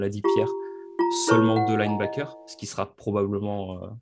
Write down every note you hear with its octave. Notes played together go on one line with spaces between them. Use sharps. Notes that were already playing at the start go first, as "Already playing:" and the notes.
F4 G4 A#5
F4 A#5
E4 A4 B4 C#5 A5 C#6
F#5
D#5 G#5 A#5
D#5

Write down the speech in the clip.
l'a dit Pierre, seulement deux linebackers, ce qui sera probablement euh,